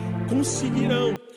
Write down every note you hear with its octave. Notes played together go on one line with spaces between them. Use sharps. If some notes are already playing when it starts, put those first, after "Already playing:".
Already playing: A2 F3 A3
D3 G3 A#3 D4 G4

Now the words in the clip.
conseguirão